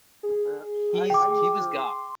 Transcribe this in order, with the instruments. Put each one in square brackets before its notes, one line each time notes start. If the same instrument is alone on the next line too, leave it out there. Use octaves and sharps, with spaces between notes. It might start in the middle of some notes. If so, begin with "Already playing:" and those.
[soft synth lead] G#4
[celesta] G5 D6
[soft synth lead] C6